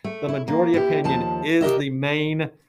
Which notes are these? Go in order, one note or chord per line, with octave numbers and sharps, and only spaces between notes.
A3
E4
A#3
E4 G4
D#2 F3 A5
G4 A#4 D#5 E5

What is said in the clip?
the majority opinion is the main